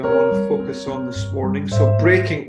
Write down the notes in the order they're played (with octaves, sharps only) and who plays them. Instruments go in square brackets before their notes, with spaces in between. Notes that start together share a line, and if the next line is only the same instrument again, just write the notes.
[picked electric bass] C4 [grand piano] A#4 C#5
[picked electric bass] G3
C4
C4
G2
G3
[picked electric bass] G#2 [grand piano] C5 E5
[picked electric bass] A#3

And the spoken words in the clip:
I want to focus on this morning. So breaking,